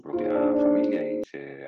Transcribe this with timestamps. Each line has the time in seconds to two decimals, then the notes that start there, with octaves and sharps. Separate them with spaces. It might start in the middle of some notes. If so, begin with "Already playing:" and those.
0.13 A#3 D#4 F4 G#4 C5
0.34 D4
0.54 D4